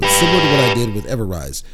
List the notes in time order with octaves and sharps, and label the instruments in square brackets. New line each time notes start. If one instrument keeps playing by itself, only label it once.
[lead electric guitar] G4 B4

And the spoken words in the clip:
It's similar to what I did with Everrise.